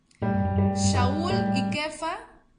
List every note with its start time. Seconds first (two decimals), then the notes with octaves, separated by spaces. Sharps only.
0.22 A2 G3
0.34 G2
0.45 F#2
0.56 G2 G3
0.84 G2
0.94 F#2 G3
1.30 A2 G3